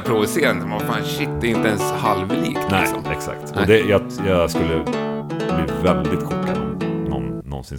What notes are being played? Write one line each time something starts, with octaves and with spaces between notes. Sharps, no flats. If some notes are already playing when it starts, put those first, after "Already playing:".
B2 A3
E2
D3
D2
D3 B3 E4
D4 F#4
F#2
D4 F#4
D3 B3 E4
D4 F#4
D2
E4 A4
D3 D4 F#4
D2
B2
E2
D3 B3 E4
B3
D2 A3 D4
E3
A3
F#3 B3
E2 A3
F#3
D3 A3
F#3
F#2 F#3
A3
E3 A3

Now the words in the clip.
provocerande. Vad fan, shit, det är inte ens halvlikt Nej, liksom. exakt. Nej. Och det, jag, jag skulle bli väldigt chockad om någon någonsin